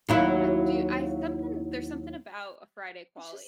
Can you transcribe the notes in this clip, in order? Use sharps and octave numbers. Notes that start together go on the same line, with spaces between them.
D#2 F#3 E4